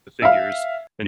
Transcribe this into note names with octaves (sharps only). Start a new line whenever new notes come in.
E5 F5